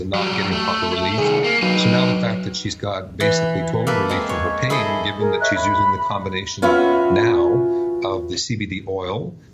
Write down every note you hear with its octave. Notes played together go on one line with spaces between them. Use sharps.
F#3 G3
A3
C2 D#3 G#4 C#7
A#3
F#3 D#4 B4
E3
A#3 A4 B4
G#3 C4
C#5
E4 G#4 A4 C5 D#5
G#4 A#4
C#5 D#5 E5 F#6
B5
C#4 F4 F#4 B4 E5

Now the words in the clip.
and not getting proper relief. So now the fact that she's got basically total relief from her pain, given that she's using the combination now of the CBD oil